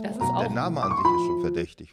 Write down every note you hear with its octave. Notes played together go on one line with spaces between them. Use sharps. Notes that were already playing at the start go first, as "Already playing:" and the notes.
Already playing: A3
B1 A#5
A2
D6
C#6
C6
F3 B5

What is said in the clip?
Das ist der auch- Name an sich ist schon verdächtig.